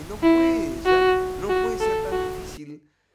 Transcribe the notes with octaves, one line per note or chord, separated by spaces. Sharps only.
E4
F#4
F#4
A4
F#4